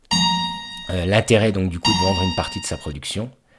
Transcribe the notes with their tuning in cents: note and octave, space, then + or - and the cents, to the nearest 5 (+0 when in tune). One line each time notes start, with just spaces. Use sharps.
A#5 +5
A#5 +0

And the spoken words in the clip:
l'intérêt donc du coup de vendre une partie de sa production,